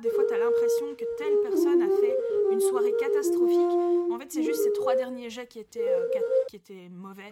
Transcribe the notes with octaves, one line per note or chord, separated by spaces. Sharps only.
A#4
G#4
A#4
A#4
G#4
G4
D#4
F4
F4
G4
G#4
C5
A#4
G#4
G4
G4
G#4
A#4
G#4
F4
F4
D#4
A#4
G#4
G#4
C5
A#4
C5
A#4
C5
A#4
C5